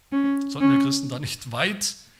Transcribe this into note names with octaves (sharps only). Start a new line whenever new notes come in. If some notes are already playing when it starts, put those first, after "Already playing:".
C#4
C#4